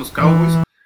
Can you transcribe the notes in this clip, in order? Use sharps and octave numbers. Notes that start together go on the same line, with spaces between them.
E3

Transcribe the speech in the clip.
los Cowboys,